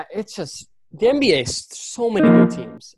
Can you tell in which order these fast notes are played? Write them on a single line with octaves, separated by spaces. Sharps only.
D#4 A#3 F3